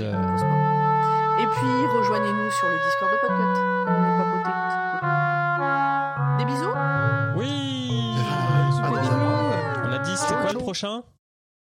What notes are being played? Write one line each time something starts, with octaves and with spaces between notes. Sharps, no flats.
F#3 A4
D3
B2 B4
C#5
F#3 B4
F3 A4
F#4
D3 F4
C#4
C#3 B3
D3 C#4
A2
B2
B2 F4
C#3
A2
B2 D4
C#4
D4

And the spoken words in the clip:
euh, pas. Et puis, rejoignez-nous sur le Discord de Podcut. Venez papoter, c'est cool. Des bisous Oui Ah, ah, bisous. mois. On a dit, c'était quoi le prochain?